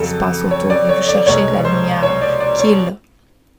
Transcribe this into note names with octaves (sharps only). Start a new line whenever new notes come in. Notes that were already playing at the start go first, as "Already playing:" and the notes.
Already playing: F2 C#3 F#3 A4
C#5
D5
C#5
D5
C2 B2 G#3 C#5
C5
C#5
D5
D5
C#5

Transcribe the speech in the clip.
qui se passe autour, et vous cherchez la lumière qui est là.